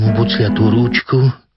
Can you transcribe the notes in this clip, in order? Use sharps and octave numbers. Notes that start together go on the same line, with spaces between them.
G3 A3 A#3 E5
F#3 G#3 B3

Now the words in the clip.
mu bucliatú rúčku,